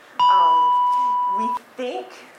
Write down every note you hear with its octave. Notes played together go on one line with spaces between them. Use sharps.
B5